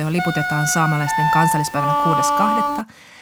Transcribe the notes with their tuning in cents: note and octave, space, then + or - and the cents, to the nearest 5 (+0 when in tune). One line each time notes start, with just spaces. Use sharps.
F#5 -25
A5 +20
D4 -20